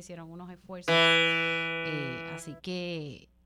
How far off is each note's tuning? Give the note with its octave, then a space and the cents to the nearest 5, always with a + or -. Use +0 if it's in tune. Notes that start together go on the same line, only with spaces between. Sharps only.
E3 +5